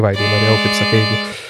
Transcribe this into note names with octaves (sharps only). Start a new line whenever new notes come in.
G#3 D5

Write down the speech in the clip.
vaidai, norėjau, kaip sakai, jeigu